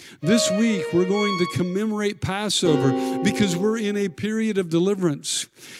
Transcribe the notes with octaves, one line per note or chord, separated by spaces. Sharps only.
C#5 D#5
A#4
C#6
C4 F#4 G4 A#4 C5